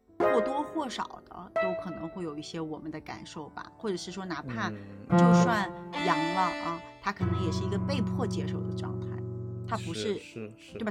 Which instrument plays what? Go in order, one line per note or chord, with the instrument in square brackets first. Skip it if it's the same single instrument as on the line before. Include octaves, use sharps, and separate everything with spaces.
[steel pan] F4 G#4 C5 D#5
E5
[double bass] F3
[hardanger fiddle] D4 E5
[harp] F#2 A#2 F#3 E4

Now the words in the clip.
或多或少的都可能会有一些我们的感受吧，或者是说哪怕就算阳了啊，他可能也是一个被迫接受的状态，他不是是是，对吧？？